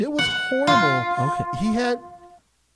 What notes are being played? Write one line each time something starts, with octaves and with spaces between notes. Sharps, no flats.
F#5
F4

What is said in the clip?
It was horrible. Okay. he had.